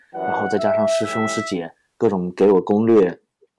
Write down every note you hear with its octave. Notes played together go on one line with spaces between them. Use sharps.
F#2 E3 G3 F#5
E5
A2 E3 G3 E5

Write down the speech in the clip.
然后再加上师兄师姐各种给我攻略，